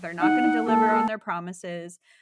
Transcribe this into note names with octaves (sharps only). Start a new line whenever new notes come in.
D#4 F#5
A#3 A4